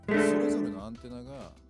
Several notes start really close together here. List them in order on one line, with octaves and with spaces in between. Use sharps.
G#3 A3 D4 A4